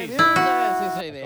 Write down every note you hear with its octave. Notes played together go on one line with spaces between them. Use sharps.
E4
F#4